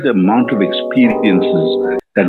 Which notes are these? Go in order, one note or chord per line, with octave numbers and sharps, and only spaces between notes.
B2 G#3 C#4
G2 D#3 G#3 B3 B4
F#3 B3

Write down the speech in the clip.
the amount of experiences that